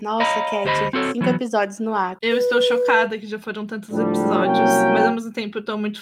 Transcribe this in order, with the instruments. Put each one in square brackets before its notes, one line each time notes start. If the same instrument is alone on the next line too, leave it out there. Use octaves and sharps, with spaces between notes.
[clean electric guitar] C#5 D#5 F5 A#5 B5
D2 G4 C5 D#5 B5
C4 F#4 A4 C#5
E3 F#3 B3 F#4
[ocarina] B4
[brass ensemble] A2 D3 F3 G3
C2 F#3 A#3 C#4 G5